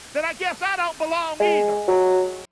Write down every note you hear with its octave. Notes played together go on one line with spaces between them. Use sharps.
G#3
F#3